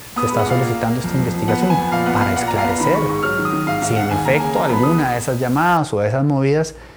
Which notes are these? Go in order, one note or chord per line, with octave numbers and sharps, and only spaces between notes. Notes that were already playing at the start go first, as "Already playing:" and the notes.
B3 D#6
G#3 B5
F#5
A#2 F5
A#3
A#3
A#3
F2
F2
F3
B3 F#5
B3
G#5
F2
A#2 F5
B3 F#5
B3 F5
A#2 F#5
A#2 A#5
F5
B3 A#5
D#3 B5
G#3 C#6
G#2 C#6
F#3 F6
D#3
D#6
D#3
G#2 F5
G#2 F5
G#2 F#5
D#2 G#5
A#3 A#5
C#3 G#5
F3 A#5
B3 B5
D#6